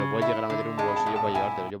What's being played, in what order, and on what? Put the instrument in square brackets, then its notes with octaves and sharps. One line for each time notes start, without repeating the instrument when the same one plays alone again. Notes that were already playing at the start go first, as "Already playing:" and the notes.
Already playing: [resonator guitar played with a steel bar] C#3
[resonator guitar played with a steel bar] E4 [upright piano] E5
[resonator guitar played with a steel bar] D3
[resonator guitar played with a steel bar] G#3 [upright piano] A5
[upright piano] B5
A5
[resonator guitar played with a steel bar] A2
[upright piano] A5
[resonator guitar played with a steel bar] E4 [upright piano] G#5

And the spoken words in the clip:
lo puedes llegar a meter en un bolsillo para llevártelo. Yo,